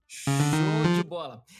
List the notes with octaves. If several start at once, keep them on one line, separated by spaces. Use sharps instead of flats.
C#3
D3
D#3
F3